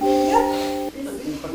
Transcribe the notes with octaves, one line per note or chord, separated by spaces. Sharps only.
D4 G4 C5 G5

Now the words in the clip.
три дня, и